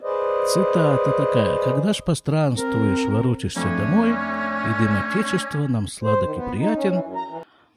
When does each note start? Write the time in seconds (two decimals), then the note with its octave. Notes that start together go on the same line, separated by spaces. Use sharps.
0.01 G#4 B4 C5 D5 D#5
2.54 C4 A#4
3.56 F2 A3 C#4 D4 C#5
6.03 C5
6.23 D#3
6.35 B3
6.60 D#4
6.76 C#4
6.89 E3
7.02 F#2
7.16 A#5
7.29 E3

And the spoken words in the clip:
Цитата такая. «Когда ж постранствуешь, воротишься домой, и дым Отечества нам сладок и приятен».